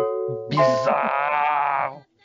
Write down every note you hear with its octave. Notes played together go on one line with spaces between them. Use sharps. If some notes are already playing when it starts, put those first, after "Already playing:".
Already playing: F#4 A4 C#5 F#5
C5 E5 G#5 C6